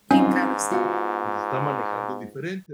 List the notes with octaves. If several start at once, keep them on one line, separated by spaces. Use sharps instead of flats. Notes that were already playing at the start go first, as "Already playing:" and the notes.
G#2 C4 C#4 D#4 F4
B3 F4 F#4